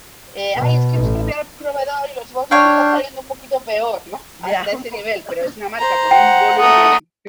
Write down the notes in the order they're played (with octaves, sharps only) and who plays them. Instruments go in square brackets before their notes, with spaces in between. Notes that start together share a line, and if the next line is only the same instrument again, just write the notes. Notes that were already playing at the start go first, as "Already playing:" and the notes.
[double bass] B2
A1
[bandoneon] D4 [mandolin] C#5 F5 G5
[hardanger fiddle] C5 A#5
[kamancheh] F#5 [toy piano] G5
[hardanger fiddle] A3 A#5 [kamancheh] F#5 D#6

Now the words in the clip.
Eh, ay, es que hemos cambiado el proveedor y los bolsos están saliendo un poquito peor, ¿no? Hasta ese nivel, pero es una marca con un volumen,